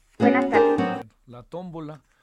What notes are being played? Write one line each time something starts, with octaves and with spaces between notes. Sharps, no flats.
B3 C#4 F#4 G#4
D4 G4 G#4 A#4 C5
F#3 B3 C4 F#4